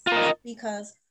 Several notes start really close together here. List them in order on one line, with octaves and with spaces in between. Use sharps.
F4 A#4 D#5